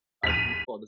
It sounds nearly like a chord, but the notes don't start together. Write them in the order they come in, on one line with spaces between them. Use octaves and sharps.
B6 F7 D#7